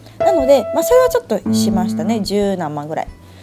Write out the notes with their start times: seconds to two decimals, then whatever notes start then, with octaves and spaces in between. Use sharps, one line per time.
0.20 E5
1.46 A2